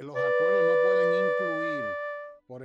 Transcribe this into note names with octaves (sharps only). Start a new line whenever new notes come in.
B4 D5